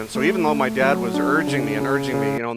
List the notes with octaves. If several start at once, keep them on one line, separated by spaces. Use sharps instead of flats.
A3
A3
F#3
D4
C#3
C#3
C#3